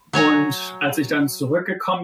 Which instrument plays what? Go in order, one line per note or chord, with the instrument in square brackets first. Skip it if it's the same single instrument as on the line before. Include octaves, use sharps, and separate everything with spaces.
[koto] F#3 C#5 G#5 A#5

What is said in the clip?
und als ich dann zurückgekommen